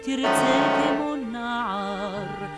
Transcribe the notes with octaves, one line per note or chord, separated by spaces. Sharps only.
D#3 F3 F#3 G#3 A3 C#4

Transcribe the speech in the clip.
תרצה כמו נער,